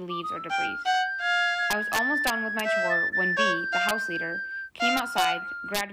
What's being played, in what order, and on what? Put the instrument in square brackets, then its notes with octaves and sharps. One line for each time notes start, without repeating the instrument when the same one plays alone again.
[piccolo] D6
D#6
E6
[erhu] G5 [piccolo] F6
[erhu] F#5 [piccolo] G6
[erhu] F5 [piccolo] G#6
[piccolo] G#6
A6
G#6
[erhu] E5 [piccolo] G6
[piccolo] A6
A6
[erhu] C#5 [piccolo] G6
[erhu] F5
[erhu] F5 [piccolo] F6
[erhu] F#5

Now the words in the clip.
leaves or debris. I was almost done with my chore when B, the house leader, came outside, grabbed